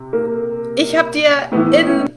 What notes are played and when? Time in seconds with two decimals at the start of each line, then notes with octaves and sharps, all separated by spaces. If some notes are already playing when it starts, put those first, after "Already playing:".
Already playing: C3
0.13 A#3
1.52 A2 E3 B3
1.87 C#4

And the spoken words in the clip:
Ich habe dir in